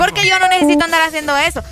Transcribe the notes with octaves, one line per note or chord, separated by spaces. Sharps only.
C7
F#5
D4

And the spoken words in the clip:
porque yo no necesito andar haciendo eso.